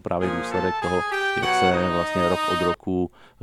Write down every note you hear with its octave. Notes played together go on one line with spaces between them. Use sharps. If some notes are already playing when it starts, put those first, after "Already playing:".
A#2 F3 G#4 G#5
A4 A5
G#4 G#5
G4 G5
B2 F#3 F#4 F#5
D#4 D#5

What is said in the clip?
právě důsledek toho, jak se vlastně rok od roku